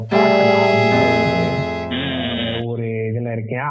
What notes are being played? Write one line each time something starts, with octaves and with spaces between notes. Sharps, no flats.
A2 G3 G#4 E5
F2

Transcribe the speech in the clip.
பார்க்கலாம் அப்படின்ற ஒரு ஒரு இதுல இருக்கேன்.